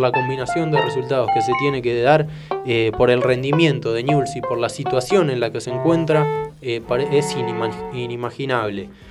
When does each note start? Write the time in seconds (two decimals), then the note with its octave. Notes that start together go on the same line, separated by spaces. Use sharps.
0.14 A5
0.49 F5
0.75 A4 A#5
1.28 G5
1.52 C6 C#7
2.51 G4
2.93 F#4
3.22 C#5
3.53 B4
4.09 F5
4.43 C5
4.86 F#4
5.10 F#4
5.68 C3
6.10 A4
6.86 F#3 A4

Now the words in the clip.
la combinación de resultados que se tiene que dar por el rendimiento de Newell's y por la situación en la que se encuentra, es inima- inimaginable.